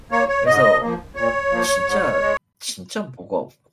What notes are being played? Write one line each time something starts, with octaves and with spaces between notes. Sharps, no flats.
A#3 C#5
C#5
G#2 D#5
F3 A#3
A#2 C#5
F3 A#3
G#2
G#3